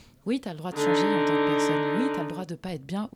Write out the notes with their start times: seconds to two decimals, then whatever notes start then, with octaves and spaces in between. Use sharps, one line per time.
0.75 D3 D#4